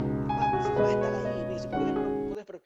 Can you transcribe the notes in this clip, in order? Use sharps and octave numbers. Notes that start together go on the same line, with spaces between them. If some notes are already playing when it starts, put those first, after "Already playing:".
Already playing: C#2 B2 G#3 D#4
G#5
G#5
F#4
G#4
B2 G#3 B3 G#4 B4 D#5
C#5
D#5
D#3 G#3 C#4 F#4 F#5
G#4